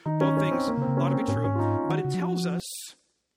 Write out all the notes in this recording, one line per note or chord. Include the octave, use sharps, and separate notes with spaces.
D#3 D#4
C#4
C#4
C4
A#3
C#3
C4
C#3
C#4
C4
G#2 C#4
A#2
G#2 C#4
F4
D#4
D#3 F#4
C#3
F#3
F3 F#4